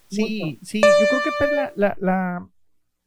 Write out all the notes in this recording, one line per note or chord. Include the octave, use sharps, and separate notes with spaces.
D5